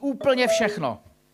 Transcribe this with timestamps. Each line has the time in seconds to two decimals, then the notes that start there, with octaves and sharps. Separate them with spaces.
0.21 D#5
0.35 D5
0.47 E5
0.63 G#4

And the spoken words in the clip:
úplně všechno.